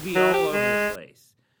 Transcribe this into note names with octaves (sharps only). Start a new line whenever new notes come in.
F#3
G4
G#3